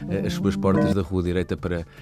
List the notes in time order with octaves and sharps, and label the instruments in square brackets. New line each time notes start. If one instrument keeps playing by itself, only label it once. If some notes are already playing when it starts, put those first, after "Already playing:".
Already playing: [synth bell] D3 G#3 D4
[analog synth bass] F3
G3
F3
G3
[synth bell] D3 G#3 D#4 A#4 D5